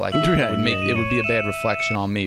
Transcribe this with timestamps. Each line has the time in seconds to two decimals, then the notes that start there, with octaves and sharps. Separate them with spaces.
0.12 E5 F#7
0.40 E5
0.68 D#5 E7
0.82 D#7
0.96 C#5 C#7
1.10 E7
1.24 E5 E7
1.80 C#7